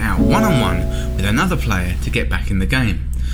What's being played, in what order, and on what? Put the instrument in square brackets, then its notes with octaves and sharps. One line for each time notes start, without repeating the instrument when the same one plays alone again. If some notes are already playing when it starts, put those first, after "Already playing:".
[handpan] B2 A3 C#4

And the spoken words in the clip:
out one on one with another player to get back in the game.